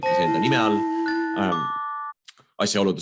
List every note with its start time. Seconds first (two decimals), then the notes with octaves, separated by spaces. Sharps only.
0.03 C5 A5 A#6
0.26 E4
1.06 F#6 A6
1.52 D6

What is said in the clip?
iseenda nime all, ähm, asjaolude